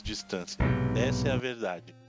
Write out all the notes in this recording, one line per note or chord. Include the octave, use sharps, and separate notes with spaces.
B1 G#2 C3